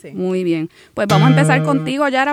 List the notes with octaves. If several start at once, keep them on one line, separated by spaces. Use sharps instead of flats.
D#3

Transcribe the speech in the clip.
Muy bien. Pues vamos a empezar contigo, Yara.